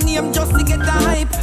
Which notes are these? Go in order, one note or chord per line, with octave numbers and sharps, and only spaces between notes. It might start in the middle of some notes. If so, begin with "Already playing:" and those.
Already playing: A2
F3 A#3
D3 F6
G6
F3 A3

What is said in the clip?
name just to get a hype.